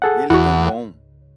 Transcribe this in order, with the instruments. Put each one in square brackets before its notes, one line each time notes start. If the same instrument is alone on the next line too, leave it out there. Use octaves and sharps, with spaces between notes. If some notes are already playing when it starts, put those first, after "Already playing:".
[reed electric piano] G#4 A4 F#5
[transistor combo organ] E2 [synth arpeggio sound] E4 F#4 [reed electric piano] F#5